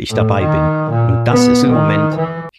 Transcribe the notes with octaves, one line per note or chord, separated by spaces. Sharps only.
A2
D#3
A#2
B3
D#3
E3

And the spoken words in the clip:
ich dabei bin. Und das ist ein Moment, ich